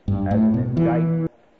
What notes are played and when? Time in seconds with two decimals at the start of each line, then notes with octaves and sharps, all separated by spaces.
0.08 G2
0.31 A2
0.54 B2
0.77 E3